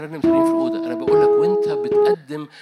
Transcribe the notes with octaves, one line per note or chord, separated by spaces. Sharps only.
E4
G#4
G#4